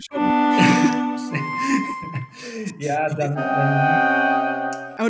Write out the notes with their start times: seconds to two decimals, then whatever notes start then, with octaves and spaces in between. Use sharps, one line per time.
0.13 B3 D4
1.35 C6
3.37 C3 C#4 D#5 F#5 G5